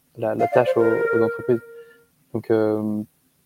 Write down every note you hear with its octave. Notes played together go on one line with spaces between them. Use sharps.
F5
D5
C5
A#4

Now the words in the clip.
la, tâche aux, entreprises. Donc, euh,